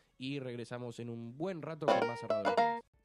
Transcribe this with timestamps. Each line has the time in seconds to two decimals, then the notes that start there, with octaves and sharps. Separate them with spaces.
1.88 G3 C4 D4 F4 C#5
2.02 A#4
2.30 E5
2.45 A#3 D4 B4 F5
2.57 A#3 F5 A#5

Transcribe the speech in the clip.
y regresamos en un buen rato con más cerrado los lunes.